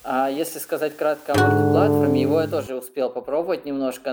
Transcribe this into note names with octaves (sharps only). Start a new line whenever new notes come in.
G#2 D3 F#4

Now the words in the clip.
А если сказать кратко о мультиплатформе, его я тоже успел попробовать немножко.